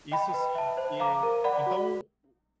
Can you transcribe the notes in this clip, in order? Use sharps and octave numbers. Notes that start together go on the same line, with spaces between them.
D#5 G5 B5
B4
E5 A5
C5
F5 A#5 D6
A#4
D5 F#5 B5
F#4